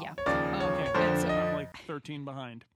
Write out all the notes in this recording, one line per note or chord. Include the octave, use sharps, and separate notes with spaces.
C#5
D#2 C#3 F3 D5
C#5
C#5
F2 D3 F3 C5
D#5